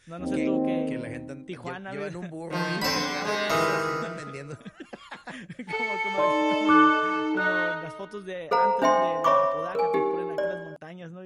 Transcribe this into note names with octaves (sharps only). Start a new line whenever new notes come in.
D#2 C4 D#4
D#3 F3
D3 C4 A5 B5
C3 G#3
D#3 E3
A4 C#7
D#4 D5 C6
D6 F#6
D#4 F#6
A4 C5 F5 A#5
D4 C5 E5 G5 C6
C#5 E5 B5 C#6 D6
A#4 G#5
D#4 G4
D5